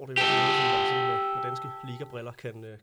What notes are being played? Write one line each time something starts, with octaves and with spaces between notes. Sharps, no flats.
G4 A4